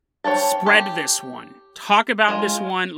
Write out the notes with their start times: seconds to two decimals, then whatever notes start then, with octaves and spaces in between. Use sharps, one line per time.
0.24 C#5 D5 G5 A5
0.66 G4
2.28 G#3 F4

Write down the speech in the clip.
Spread this one. Talk about this one.